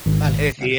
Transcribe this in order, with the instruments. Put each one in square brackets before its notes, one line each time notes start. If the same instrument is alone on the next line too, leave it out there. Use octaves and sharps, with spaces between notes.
[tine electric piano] G#1